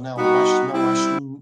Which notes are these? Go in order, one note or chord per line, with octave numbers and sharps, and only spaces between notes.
G3 B3 D#4 F#4
G3 C4 E4